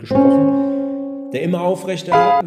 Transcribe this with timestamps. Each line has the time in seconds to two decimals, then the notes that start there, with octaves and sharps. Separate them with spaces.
0.11 C4 C#4
2.12 G#4 F5 B5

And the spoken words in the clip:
gesprochen, der immer aufrechterhalten